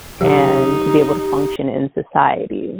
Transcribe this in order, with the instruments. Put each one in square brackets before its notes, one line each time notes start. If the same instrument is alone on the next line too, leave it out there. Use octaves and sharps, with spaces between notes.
[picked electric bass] C3 D#3 F#3 [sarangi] D#4 [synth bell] G4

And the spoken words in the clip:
and to be able to function in society.